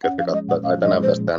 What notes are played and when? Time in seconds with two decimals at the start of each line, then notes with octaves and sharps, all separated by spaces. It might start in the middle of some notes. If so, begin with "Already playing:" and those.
0.03 C#4 F#5
0.18 F3 F5
0.34 G#3 D#5
0.48 A#2 F#5
0.63 C#4 F5
0.78 F3
0.83 D#5
0.93 G#3
1.03 C5
1.08 A#2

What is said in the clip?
ketkä katsoo, että ai tänään pitäisi tehdä